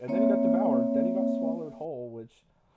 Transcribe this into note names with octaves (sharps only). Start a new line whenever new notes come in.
A#3 C4 C#5 E5